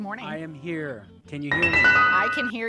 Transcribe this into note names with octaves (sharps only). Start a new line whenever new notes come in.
A#6
E7
B6
F#6
D#6